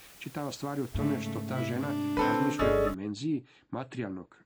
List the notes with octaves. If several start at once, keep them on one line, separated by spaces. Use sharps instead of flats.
G#2 C#3 A3
C3 E4
D4
D3 D#3 C4 A4 B4
G1 G#3 C#4 G#4 A4 D5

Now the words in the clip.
Čitava stvar je u tome što ta žena razmišlja o dimenziji materijalnog.